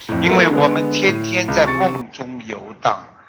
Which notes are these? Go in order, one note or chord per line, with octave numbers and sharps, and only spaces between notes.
F2 A2
A3 B3 F4 A#4
D3 G#3 B3
A2
C#2
C3 C#6 A6 C#7